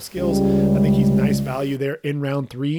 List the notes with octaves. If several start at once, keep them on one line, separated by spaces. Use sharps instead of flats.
C#2 G3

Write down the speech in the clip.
skills. I think he's nice value there in round three.